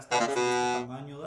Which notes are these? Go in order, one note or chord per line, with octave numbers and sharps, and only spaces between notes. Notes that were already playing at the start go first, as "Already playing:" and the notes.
B2
A#2
C#3
B2